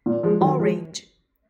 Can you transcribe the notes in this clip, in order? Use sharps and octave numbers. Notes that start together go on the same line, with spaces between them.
A#2
F3 G#3
D#3 F#3
F3 G#3